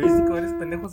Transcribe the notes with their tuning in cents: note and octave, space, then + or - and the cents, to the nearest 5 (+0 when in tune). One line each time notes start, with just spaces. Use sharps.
E4 +45